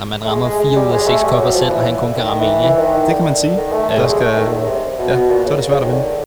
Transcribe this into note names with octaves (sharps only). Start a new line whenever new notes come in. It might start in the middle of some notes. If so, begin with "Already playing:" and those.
A3
G#3
G#3
G#3
G3
G#3
A3
G3
G3
F#3
F3
E3
D3
D#3
E3
E3
D#3
D#3
D3
D#3
A3
A3
G3
G#3
A3
D#3
D3
C#3
C3
B2
B2
A#2
C#3
C#3
D#3
D3